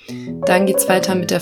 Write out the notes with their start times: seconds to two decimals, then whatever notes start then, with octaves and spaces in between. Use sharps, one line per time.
0.08 B2
0.27 E2
0.43 C#5
0.47 G#3 C5 D5
0.61 C5
0.67 C#4
0.74 B4 C#5
0.88 E3 C5 D5
1.08 G#2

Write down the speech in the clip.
Dann geht's weiter mit der